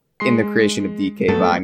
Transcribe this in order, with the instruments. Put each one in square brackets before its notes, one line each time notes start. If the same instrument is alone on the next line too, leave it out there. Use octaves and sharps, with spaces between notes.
[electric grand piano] G#3 C6 C7
[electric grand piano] F#3 A3 B3 [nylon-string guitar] A4